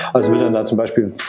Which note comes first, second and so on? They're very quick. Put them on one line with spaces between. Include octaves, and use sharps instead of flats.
G#4 B4 E4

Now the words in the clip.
Also will dann da zum Beispiel,